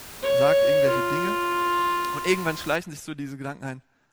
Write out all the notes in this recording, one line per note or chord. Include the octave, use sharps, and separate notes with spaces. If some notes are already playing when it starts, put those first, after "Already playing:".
C#5
F4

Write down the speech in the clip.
sagt irgendwelche Dinge und irgendwann schleichen sich so diese Gedanken ein,